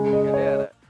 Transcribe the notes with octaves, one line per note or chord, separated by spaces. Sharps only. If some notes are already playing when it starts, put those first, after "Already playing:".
Already playing: C#3 G#3
D#5
C#5